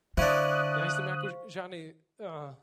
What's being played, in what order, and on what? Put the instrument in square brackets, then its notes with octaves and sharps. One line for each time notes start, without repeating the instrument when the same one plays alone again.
[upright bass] D3 [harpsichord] D4 E4 [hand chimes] C5 F5 C#6 [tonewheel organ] D#6 F#6